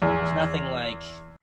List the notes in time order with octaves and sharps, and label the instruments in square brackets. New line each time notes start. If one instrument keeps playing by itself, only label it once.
[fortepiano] E2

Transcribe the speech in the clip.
There's nothing like